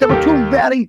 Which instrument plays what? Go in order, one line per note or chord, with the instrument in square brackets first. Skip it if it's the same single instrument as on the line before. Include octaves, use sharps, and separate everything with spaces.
[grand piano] A4
D#2 D#3 G4